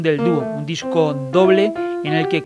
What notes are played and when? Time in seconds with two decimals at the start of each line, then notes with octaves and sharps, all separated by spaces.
0.18 A#3
0.40 A3
0.82 C4
1.33 F4
1.44 E4
1.75 F4
2.07 F#4
2.22 G4